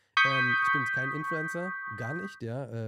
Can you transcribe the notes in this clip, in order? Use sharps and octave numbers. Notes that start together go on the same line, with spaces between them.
C#6 D#6 G6 B6